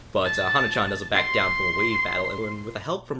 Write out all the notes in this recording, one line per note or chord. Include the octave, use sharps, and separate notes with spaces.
A5
C6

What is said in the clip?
But uh, Hana-chan doesn't back down from a wave battle, and with the help from